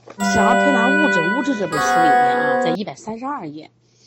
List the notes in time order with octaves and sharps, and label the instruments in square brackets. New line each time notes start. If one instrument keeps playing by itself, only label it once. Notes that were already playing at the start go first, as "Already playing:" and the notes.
[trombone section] G3 [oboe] B4 [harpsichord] F5
[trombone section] B3 C5 [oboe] C#4 [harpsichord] F#4 G#4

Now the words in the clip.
《小儿推拿误诊误治》这本书里边啊，在一百三十二页，